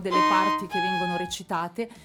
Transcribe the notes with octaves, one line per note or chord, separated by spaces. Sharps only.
D#4 C6
G#5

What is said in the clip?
delle parti che vengono recitate,